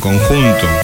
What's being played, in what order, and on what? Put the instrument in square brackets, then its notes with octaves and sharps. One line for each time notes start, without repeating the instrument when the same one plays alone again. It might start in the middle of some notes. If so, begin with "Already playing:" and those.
[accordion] B4
C#5
D5
A2 C#5 E5